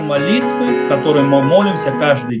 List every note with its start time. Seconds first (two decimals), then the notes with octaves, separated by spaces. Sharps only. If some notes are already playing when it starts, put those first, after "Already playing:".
Already playing: G#3
0.16 C#3 C#5
0.41 B3 G#4
0.67 C#3 F#4
0.91 G#3 G#4
1.17 C#3 B4
1.43 G#3 B4
1.61 G#4
1.68 D#3
1.80 G#4
1.93 B3
1.99 G#4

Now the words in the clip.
молитвы, которые мы молимся каждый